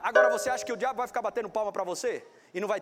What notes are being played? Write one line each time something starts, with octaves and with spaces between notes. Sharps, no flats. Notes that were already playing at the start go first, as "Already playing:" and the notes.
G#4 C5 D5 D#5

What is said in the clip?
Agora você acha que o diabo vai ficar batendo palma para você e não vai